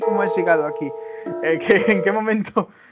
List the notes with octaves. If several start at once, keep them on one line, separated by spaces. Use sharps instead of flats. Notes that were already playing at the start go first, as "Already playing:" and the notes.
A4 A#4 E5 G#5 A#5
D4 F4 E5
A#4 B4 D5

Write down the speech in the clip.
¿Cómo has llegado aquí? Eh, ¿En qué momento